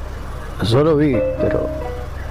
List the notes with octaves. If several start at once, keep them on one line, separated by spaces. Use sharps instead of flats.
D4 C5 E5
C#4 D#4 E5
B4 F#5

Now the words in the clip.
yo lo vi, pero